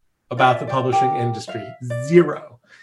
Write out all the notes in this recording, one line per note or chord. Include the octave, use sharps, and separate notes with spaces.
F4 D5 E5 G#5
D5 G5
G4 A#4
E5 F5
D5